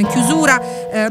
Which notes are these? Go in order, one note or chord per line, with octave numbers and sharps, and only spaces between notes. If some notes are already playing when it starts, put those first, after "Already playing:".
D#3 F3 A#3 B3 C6